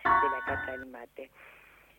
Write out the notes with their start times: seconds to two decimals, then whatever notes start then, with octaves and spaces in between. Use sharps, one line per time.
0.05 A#5 C#6 F#6 G#6 A6 B6
0.48 F#6 A6